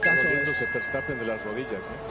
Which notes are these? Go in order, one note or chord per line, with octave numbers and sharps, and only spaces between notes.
G#6 C7 E7